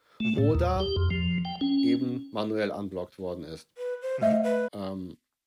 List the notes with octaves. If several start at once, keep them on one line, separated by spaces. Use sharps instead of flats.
A3
A2
D#2
G4
F2
F3
G5
C#4
B4
C5
A3 D#5 E5
B4